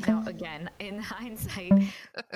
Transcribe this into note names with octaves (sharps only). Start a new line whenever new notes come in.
A3
G3